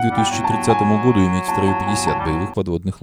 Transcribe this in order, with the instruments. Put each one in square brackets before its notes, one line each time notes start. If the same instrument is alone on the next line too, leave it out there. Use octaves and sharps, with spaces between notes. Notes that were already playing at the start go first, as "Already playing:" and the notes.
Already playing: [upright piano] F#5
[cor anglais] G3
[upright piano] G5
[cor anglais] F#3
[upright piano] A5
[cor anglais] F#3
[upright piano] G#5
A5
A5
G#5
A5
[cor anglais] G3
F#3